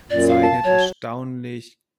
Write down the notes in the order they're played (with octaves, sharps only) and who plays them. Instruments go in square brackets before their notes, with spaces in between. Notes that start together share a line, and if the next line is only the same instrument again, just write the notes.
[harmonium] F#2 A#2 [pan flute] D5
[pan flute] F5
[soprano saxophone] A5
[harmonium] F#3 [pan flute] C#5